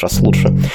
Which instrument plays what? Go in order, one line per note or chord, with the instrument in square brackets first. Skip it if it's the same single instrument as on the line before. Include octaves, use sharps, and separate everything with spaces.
[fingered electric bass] F#1